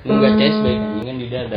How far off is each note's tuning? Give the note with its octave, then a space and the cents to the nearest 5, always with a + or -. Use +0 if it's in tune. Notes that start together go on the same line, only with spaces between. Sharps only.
A3 -45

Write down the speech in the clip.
Enggak chest bag anjing kan di dada.